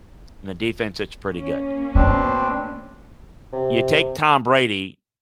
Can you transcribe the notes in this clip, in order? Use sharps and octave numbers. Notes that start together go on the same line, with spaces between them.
A#3 C#4
B2 A3 C4 D4
C3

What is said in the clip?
and a defense that's pretty good. You take Tom Brady